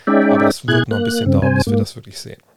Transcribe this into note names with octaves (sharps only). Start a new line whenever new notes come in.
G#3 C#4 D#4 D5 E5 G5
B2 E4 G#4 F#6 G#6
A#3 F#6
G2 C#3 C4
G2 C3 C5 G#5
G#2 A#3